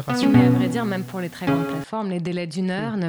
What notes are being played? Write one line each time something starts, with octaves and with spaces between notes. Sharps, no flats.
B3
C#4
B2 B3
C#3 C#4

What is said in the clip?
Mais à vrai dire, même pour les très grandes plateformes, les délais d'une heure ne